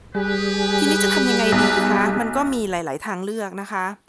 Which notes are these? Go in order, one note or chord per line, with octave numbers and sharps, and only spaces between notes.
G3 G4 G#4 B4
B1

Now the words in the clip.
ทีนี้จะทำยังไงดีคะ มันก็มีหลาย ๆ ทางเลือกนะคะ